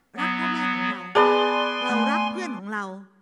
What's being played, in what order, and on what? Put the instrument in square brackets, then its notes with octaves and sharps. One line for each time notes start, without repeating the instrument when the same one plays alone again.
[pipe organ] F#3 B3
[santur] B3 D5 A5 [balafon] G#4 [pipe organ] G#5 C6
[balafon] A3